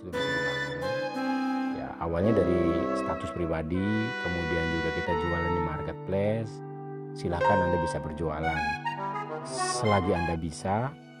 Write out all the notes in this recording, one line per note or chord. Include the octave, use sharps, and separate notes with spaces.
C#3 B4 A6
C5 G#5
C4
C2 C#5 E5
F#4 B4
A4 A#5
C5 A#5
F#5
G#5
A#5
G3
G#4
D#3
C3
F#4
B2
C6
D3
G#5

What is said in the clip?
itu bisa dibangun ya awalnya dari status pribadi kemudian juga kita jualan di marketplace. Silahkan anda bisa berjualan. Selagi anda bisa